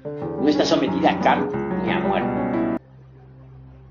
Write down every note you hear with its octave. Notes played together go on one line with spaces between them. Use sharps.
D3
E2
G3
C#4
E3
F#2
G3
B3
C#3
C#2
F#3
C#2
G3
B2
C#4
E4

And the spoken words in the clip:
No está sometida a cambio ni a muerte.